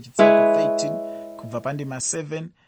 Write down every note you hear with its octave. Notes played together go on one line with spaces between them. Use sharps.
G#3 E4 B4 C#5